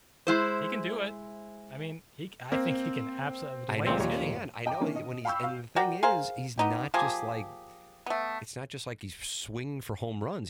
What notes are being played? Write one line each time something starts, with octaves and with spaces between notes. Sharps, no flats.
G#3 E4 C5
A#3 C4
C#2 A#2 C4
D#2 A#2 C#5
D#5 G5 A#5 D6
D3 D#3 A#3 C#4 D4 E4
D#5
F5 G5 B5 C#6 E6 G6
F#4 F5
F#4 A#4 D5 G5
G#4 A#4 C5 F5
B3 D#4 G4
F3 A#3 G4 G#4
A3 B3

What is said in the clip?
He can do it. I mean, he. I think he can absolutely. I know he hitting. can. I know he, when he's. And the thing is, he's not just like. It's not just like he's swinging for home runs.